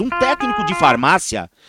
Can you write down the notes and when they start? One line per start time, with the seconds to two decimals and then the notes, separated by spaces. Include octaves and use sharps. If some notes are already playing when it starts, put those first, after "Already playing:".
0.12 F4
0.40 G#4
0.72 F4